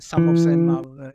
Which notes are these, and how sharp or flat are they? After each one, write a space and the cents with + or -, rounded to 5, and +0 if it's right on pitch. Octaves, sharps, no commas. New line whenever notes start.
E3 +30